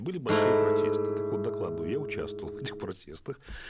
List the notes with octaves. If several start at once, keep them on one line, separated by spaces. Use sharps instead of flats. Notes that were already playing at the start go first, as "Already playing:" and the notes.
G#2 A3 E4 A#5